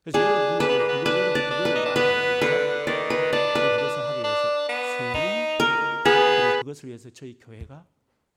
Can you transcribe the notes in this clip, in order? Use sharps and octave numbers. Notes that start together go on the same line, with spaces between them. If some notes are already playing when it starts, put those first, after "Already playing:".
D4 G#4
D4 B4
B3
A#3
B3
D4 B4
D5
D4
B4
D#4
D4
B3 B4
D3 B4
D#3 D5
B4
D4 D5
B4
D4
D4
B3
D#4
A#4
B3 G#4